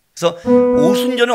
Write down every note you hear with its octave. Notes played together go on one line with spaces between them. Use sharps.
B3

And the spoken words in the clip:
그래서 오순절은